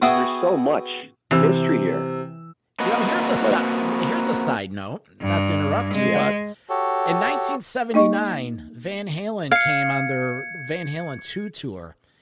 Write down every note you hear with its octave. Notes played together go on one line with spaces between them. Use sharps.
B3 F#4 G#4 E5 G5 G#5
C3 E3 E6
A#3 C4 F#4 B4 D#5
G2
G#3
F#4 G4 A4 C#5
A#3 D#4 D#5 C#6
F5 G#6 C#7